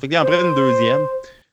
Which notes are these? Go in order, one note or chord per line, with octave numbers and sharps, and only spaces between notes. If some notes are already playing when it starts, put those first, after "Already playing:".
C5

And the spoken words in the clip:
Fait qu'ils en prennent une deuxième.